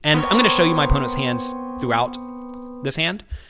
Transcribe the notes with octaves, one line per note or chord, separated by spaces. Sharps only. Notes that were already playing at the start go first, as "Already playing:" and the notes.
B3 C4 A#4 C#5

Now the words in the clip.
And I'm going to show you my opponent's hands throughout this hand.